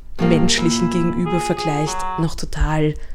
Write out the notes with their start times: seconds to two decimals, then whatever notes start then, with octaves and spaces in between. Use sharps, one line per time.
0.19 A2 G3 A#3
0.58 A#2 E4
1.26 G#4
1.57 G#4
1.87 F#3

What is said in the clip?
menschlichen Gegenüber vergleicht, noch total